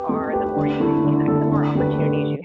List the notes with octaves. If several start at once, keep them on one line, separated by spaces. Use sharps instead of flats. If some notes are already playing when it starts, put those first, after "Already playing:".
Already playing: G4 B4
A3
G4 B4
D3
A3 E4 A4
D3
A3 E4 A4
D3
A3 G4 B4
D3